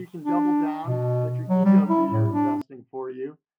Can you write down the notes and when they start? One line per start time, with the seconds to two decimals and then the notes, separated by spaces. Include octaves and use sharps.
0.23 D4
0.87 B2
1.49 F#3
1.65 G3
1.89 E4
2.12 A2
2.30 D4